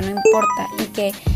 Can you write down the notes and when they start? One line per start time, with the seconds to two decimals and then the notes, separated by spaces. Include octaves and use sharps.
0.17 G5
0.25 A4
0.33 B5
0.42 D#6
0.50 B5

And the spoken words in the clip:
no importa y que